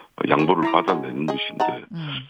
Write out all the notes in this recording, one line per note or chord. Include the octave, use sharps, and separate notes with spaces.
G#4 C#5
E4 A#5 D6
F#3 G#3 C#4
G#4 D#5
D#4 F#5 A5 A#5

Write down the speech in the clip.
양보를 받아내는 것인데 음.